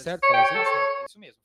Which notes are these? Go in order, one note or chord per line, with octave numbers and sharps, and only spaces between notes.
C#5
G5
C#5
A4
C#5